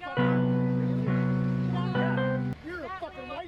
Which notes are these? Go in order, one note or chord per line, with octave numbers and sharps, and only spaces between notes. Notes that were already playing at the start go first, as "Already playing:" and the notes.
C3 F#3 B3 B4
C3 F#3 B3
C3 G3 B3 B4
C5